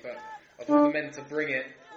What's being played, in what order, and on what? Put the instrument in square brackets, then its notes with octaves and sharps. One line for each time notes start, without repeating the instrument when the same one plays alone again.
[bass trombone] D4